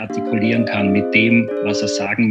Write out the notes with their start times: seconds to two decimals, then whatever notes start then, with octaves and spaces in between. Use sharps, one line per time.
0.10 A#3 D4 G4 F5
0.27 C5
0.44 D5
0.56 D#5
0.67 F5
0.79 C4 F4 G#4 D#5
0.96 C5
1.13 C5
1.31 C5
1.48 D4 G#4 D5
1.57 C5
1.75 C5
1.83 D5